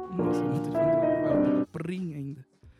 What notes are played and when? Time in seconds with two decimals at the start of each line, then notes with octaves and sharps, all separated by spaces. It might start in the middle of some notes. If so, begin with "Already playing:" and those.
Already playing: F#4
0.18 A#2 F3 A#3 D4
0.74 E4 E5
1.02 D#4 D#5
1.30 B2 G3 C4 D4 D#4 D5